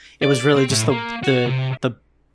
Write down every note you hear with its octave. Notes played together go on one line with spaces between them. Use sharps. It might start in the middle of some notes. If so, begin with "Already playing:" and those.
D5
C4
A2
A#3
F#4
C3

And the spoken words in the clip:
It was really just the the the